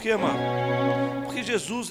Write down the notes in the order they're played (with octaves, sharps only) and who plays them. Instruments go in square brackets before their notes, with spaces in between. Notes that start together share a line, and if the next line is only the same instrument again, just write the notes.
[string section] B2 C#4